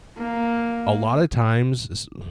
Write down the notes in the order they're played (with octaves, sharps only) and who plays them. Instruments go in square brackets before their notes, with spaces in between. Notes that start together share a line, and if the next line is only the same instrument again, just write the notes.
[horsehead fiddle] A#3